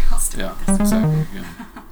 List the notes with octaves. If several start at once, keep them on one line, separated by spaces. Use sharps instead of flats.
G3
G#3
A3
D#3